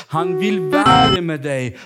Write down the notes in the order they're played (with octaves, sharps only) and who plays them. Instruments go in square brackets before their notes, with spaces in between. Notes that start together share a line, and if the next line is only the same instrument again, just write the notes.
[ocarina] F#4
[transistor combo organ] D4
[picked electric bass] A1 D#2 C3 [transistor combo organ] C4 [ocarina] F#5 [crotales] E6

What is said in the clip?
Han vil være med deg.